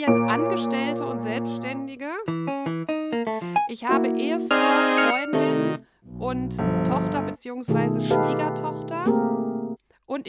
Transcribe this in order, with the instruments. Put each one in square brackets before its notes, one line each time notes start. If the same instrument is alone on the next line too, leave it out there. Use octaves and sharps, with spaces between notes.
[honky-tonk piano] A#2 A#3 C#5 D6 D7
[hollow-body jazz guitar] E3
C#4
E3
D#4
A#3
A3
F3
G#5
[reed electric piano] A#3 E4 F#4
[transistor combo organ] C4 D#4 G#4 [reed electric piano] D5 [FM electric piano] F6
[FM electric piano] F6 C#7
[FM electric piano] C3 A3 [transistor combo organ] D#3
[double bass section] B1
[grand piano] G1 [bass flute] F3
[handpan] B2 D#3 A3 F4 G#4 A4
D#4 G4 A4 B4 F5
A3 A#3 C4 G4 G#4 A#4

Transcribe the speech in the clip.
jetzt Angestellte und Selbstständige. Ich habe Ehefrau, Freundin und Tochter bzw. Schwiegertochter. Und